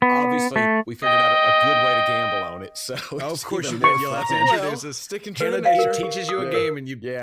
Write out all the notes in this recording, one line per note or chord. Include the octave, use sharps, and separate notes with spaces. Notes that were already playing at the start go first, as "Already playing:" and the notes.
B3
A3
D#5 G5
C#6
A#5
B4
F5
A#4
G4
D#6
A#4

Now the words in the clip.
Game. Obviously, we figured out a, a good way to gamble on it. So Oh, of course you did. You'll have to introduce Well, us. sticking true to nature. it teaches you a Yeah. game and you Yeah.